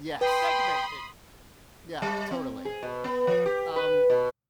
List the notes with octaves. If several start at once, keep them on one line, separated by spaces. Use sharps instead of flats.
B4 G5 B5 C6 D#6
G3
C4
G#4
B2
B3
F3
G4
B4
B2